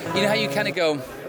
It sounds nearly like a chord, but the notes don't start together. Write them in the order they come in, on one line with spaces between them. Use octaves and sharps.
E3 E4 C#3